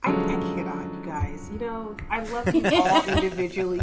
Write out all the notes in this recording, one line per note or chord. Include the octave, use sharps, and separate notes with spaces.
D3 F3 F#3 G#3 C#4